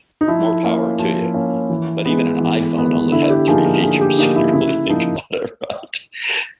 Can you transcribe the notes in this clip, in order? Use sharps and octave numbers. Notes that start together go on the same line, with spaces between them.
D#4
F3 E4
A#3 C#4
F3
A#3 C#4
E3
G#3 B3
E3
G#3 B3
D3 E4
G4
F3 A#3 D#4 G#4
A#4
D3 G#4
G4
F3 A#3 D#4
E4
C#3 E4
F3 A#3 D#4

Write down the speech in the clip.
more power to you. But even an iPhone only had three features. you really think about it, right?